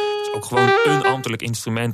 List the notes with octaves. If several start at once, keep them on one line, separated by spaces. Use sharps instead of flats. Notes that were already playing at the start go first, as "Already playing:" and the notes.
Already playing: G#4
G4
G4
A#4
G4
G4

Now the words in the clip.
Dat is ook gewoon een ambtelijk instrument.